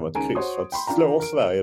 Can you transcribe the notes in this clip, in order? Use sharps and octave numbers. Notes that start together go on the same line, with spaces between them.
C#2 D#3 C#4 G#5 A#5 D7
F#4 C5 C#5 C6 D#6
G5 B5 C6
D4 F4 G5 A#5
A#4 D7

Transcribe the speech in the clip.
med ett kryss. För att slå Sverige